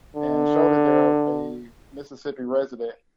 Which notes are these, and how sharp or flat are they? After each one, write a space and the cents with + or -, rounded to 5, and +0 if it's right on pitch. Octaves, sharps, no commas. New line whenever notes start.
D3 +10